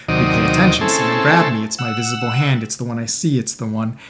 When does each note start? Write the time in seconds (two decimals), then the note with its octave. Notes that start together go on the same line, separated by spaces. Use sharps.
0.08 D#2 C3 D#3 F#3 D5 D#5
0.81 A3 C4 C#4 E4 G#4 A4
1.79 F#5 E6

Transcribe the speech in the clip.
we pay attention. Someone grabbed me, it's my visible hand, it's the one I see, it's the one